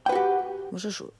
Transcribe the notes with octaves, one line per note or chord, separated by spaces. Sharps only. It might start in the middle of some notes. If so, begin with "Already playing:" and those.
F#4 G4 B4 G5